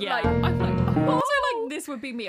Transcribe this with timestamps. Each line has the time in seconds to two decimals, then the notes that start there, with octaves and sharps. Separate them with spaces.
0.24 E1 A#3
0.43 E1
0.59 E1 F#3
0.78 E1
0.96 D#3